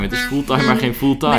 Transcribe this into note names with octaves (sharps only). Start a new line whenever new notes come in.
B3
A3 C#4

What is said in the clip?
Het is fulltime, maar geen fulltime.